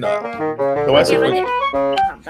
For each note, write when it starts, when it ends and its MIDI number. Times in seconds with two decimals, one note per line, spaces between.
0.04 0.16 56
0.22 0.35 58
0.39 0.51 51
0.58 0.75 49
0.75 0.86 50
0.92 1.01 41
1.07 1.29 36
1.30 1.44 66
1.44 1.57 71
1.61 1.69 85
1.73 1.91 49
1.96 2.06 79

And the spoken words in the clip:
nod. Te voy a decir por qué